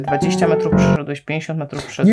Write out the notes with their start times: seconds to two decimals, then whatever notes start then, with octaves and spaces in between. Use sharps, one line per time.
0.08 G5
0.22 F#3
0.42 A4
0.72 F#1